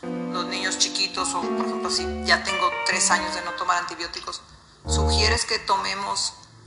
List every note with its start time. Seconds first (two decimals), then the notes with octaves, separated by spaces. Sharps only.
0.03 F3 B3 D4
1.15 C#4
1.42 A3 A#3 F#4
1.98 D2 F#4 F#5
2.49 D5
2.72 A#4
2.92 G3
3.11 D#4
3.32 C5
4.85 D#2